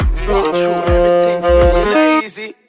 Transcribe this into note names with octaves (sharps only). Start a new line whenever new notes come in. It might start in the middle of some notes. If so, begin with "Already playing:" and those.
G#3
G3
D#3
F3
F3
F3
F3
G#3
D#4